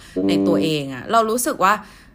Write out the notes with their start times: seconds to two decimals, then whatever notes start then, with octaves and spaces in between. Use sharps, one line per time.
0.16 F#2
0.22 G2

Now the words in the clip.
ในตัวเองอะเรารู้สึกว่า